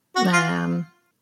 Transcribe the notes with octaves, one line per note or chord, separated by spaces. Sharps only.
F#4
F4